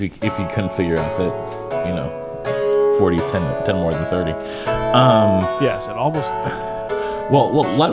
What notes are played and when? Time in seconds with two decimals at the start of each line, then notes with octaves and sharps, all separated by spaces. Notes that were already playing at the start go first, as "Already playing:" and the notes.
0.22 F#3 A3 C#4
0.97 A2 F#3 C#4 G#4
1.71 C#3 E3 B3
2.45 C#3 G#3 C#4 G#4
3.18 C#3 E3 B3 D4
3.92 G#3 C#4 E4
4.66 B2 A3 E4 A4
5.41 E3 B3 F#4
6.14 A2 F#3 A3
6.89 G#3 B3 D4 A4
7.63 F#3 A3